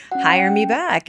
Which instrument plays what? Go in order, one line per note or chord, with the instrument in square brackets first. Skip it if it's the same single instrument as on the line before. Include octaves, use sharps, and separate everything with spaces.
[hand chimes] C#4 F#4 F#5
G5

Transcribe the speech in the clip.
hire me back.